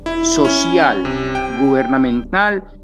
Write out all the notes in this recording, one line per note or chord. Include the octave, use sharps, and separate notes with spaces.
E4
C#4
C3
G5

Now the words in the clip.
social, gubernamental